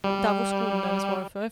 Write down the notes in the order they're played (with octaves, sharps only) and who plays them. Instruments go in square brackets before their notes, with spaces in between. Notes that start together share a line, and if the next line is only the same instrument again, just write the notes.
[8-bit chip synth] G3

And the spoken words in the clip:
der hvor skolen deres var før,